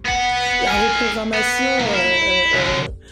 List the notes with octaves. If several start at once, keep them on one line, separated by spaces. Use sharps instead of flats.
B3 F#5
A#4 G#5
B3
C2 A#3
E4
C2 D3